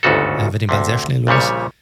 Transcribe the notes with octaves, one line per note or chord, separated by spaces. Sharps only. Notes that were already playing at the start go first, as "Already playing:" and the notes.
G1 D2 G#2 C#3 F#4 A4
D2 C3
A#1 A#2 C#3 G3 C#5